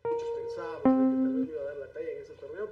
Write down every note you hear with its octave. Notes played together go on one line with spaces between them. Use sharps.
A#4
C4